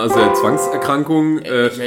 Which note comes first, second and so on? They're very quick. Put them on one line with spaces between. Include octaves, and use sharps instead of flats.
G4 C5 F4 B4